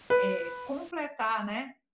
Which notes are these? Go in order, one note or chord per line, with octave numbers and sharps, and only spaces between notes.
B4